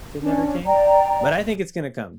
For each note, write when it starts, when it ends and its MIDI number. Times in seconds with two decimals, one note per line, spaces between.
0.21 0.56 61
0.21 0.56 62
0.66 1.27 74
0.66 1.27 79
0.66 1.27 82